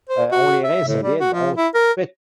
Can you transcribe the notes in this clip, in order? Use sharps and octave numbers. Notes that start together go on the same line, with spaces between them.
C5
F#4
E5
A2
G3
F#4
F3
E4
A#4